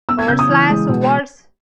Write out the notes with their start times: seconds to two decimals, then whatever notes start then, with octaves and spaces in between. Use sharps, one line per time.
0.09 B3 E6
0.19 G#6
0.28 C#3 G6
0.39 D#6
0.50 E3
0.70 G#3
0.89 B2